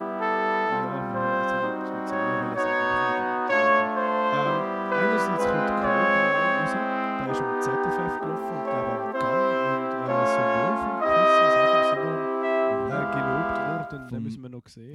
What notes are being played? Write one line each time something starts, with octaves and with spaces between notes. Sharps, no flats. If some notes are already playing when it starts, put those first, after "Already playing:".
Already playing: G3 B3 E4 G4
A4
G3 C4 F4
C5
G3 C4 D#4 F#4
C#5
B3 D#4 F#4 C#5
A3 D4 F4 C#5
C5
G3 B3 E4 G4
B4
G#3 C4 F4 B4
C#5
G#3 C4 E4
B3 D#4 G4
A3 C4 E4 G4
C#5
C4 E4 G4 C5
A3 C#4 F4 C#5
C4 E4 G4 D#5
C4 E4 G4
E5
G#3 B3 E4 G4 F5